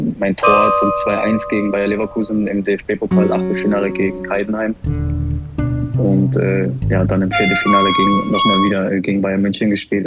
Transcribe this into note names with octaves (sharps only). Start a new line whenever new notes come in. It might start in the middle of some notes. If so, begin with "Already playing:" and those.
B4 D5 C6 D6 D#6 D#7
F#3 C#4
D#1 D3
D1 B2 D4
C3
G#1
F5
C#6
C#6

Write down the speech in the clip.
mein Tor zum 2-1 gegen Bayer Leverkusen im DFB-Pokal, Achtelfinale gegen Heidenheim. Und äh, ja, dann im Viertelfinale gegen nochmal wieder äh, gegen Bayern München gespielt.